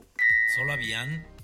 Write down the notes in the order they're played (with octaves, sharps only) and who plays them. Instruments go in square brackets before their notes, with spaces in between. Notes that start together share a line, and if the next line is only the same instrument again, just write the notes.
[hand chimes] A#6 B6